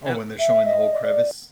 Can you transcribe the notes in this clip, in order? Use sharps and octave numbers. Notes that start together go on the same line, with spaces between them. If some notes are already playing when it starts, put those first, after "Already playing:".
E5
D#5
D5